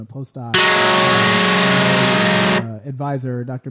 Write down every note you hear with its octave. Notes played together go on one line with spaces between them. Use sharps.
F#3 G#3